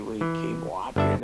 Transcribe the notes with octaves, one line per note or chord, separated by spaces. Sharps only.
E3
G1 D4 E5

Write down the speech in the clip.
we keep watching,